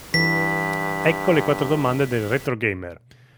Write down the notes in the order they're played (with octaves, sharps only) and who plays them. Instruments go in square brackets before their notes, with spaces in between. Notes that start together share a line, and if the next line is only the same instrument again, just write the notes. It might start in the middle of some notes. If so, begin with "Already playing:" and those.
[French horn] G2 [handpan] E3 B4 [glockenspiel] B6